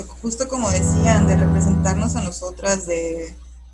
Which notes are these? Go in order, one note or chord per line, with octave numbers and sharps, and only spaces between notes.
E2 G2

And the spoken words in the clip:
justo como decían, de representarnos a nosotras, de,